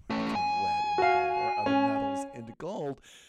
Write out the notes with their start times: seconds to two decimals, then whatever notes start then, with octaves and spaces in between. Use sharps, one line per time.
0.10 A3 C#4
0.35 G#5
0.98 F#4 F5
1.66 C#4